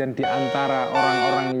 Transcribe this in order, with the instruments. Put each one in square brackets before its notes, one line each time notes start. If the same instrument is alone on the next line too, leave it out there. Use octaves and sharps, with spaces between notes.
[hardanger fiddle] A#4 C#5 [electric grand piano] F#5
[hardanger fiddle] F#4 D6 [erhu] F#5 [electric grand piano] A5